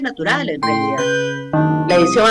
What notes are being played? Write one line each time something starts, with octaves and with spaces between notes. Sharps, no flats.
E3
A2 G5 C6
C#3 B4 G6
F#1 D#3 D4
C2 D#6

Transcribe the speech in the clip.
natural en realidad. La edición